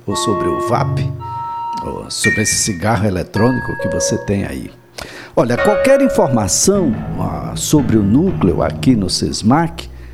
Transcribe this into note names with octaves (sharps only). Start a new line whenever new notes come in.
F4 D#5 A5 C#6
F#2 A#2 C#3
A#5 E6
A#6 D7
A#5 G#6
B4 C#5
C#5 D#5 F#5 C#6 F6 A#6
D1 A3
G#1 E3
E2 G2 D#3 B3
G1 D#2 A2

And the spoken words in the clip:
ou sobre o VAP, ou sobre esse cigarro eletrônico que você tem aí. Olha, qualquer informação ah, sobre o núcleo aqui no SESMAC